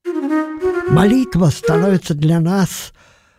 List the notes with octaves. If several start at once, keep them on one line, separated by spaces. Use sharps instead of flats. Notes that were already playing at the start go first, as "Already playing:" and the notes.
F4
D#4
C#4
D#4
F#4
F4
F#4
A#4
G#4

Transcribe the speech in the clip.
Молитва становится для нас